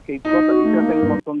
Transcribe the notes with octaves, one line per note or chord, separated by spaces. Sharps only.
D#4
F#4
A3
A#3
G2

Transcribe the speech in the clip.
Cape Cod, allí se hacen un montón